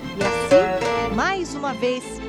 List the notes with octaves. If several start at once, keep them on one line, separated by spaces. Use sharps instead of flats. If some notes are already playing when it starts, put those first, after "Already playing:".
A#3 D4
F#3
A#3 D4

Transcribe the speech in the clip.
E assim, mais uma vez,